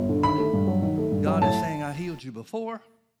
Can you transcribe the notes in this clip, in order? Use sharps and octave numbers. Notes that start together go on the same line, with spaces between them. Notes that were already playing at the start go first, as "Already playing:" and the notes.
Already playing: G1
D3
D#3 B5
A3
G2
F#3
D#3
A3
G2
F#3
A2 A5